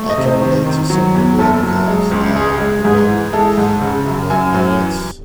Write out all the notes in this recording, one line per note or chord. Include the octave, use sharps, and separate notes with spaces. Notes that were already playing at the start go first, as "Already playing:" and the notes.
Already playing: A3
D#5
C3
C5
D#3
D#3
F#3
E2
F#1 A4
F#3
G#3
C#2
G#3 G#4
G#3
G#2 G#4
E3
G#3 A4
G#2
C#3
F#2
F#2 G#5
F#2
E3